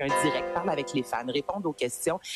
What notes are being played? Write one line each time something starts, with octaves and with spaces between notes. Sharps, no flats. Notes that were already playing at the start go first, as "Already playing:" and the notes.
G3 B3 F4 G4 C5 D#5